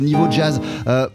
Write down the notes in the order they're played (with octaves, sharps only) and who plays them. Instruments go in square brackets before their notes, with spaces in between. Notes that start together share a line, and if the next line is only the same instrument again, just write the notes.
[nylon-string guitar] E2 B2 D#3 G#3 G5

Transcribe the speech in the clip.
niveau de jazz. Euh,